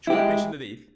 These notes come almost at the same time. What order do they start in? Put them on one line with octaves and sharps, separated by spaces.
E4 G4 G#3